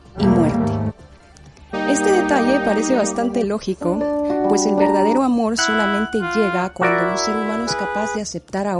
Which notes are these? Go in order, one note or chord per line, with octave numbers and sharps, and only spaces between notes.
E2 B2 G3 A3 A#3
D#2 G#2 A3
G3 A#3 D#4 G4 G5
D4
D5
F#4
G3
D4 A#5
E4 F#5
F4
E4 F#4 A#4 D5 E5
G#4 B4